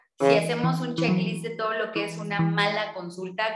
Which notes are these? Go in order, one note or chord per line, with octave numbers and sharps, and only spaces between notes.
C#3 E3
E3
E3
F#3
E3
E3